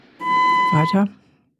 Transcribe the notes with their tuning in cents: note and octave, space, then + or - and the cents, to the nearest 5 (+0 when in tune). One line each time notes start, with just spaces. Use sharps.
B5 +35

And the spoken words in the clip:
Weiter.